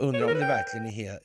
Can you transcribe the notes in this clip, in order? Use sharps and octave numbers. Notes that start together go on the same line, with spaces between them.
C#5
A4
A#4
B4
G5